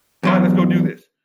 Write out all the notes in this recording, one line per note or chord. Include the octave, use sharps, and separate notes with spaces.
E2 F#3 C6